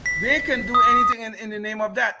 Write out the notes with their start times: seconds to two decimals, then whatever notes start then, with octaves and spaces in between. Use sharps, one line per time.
0.06 B6
0.74 D#6